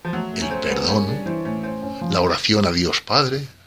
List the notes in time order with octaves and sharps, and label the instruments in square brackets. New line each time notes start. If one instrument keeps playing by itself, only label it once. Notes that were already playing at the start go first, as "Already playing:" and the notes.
[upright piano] F3
[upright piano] F#3 [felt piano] A3
[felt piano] A3
[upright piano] C#4
[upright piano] C4 [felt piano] A4
[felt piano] G#3 [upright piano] B3
[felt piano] A#3 [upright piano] C#4
[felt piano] G3 [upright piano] D4
[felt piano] E3 [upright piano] C4
[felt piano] A2 [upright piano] C#4
[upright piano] C4 [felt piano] C#4
[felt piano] C#4
F3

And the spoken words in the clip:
el perdón, la oración a Dios Padre,